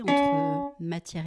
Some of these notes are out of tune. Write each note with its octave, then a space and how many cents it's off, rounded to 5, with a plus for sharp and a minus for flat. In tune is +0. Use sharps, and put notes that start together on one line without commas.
C#4 +35